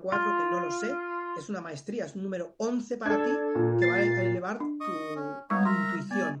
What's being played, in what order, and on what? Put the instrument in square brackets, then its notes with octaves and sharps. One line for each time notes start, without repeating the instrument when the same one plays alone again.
[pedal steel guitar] F4
[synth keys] D4 A4 [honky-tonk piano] G#6
[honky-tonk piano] A#2
[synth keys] A6 C7
[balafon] D4
[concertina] D#5 C#6 D#6
C#4
[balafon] G3 G#3 C#6 [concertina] B3 D#4 C#5
[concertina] A#4 E5 A#5 [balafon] C6
[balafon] B3 [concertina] D5 G#5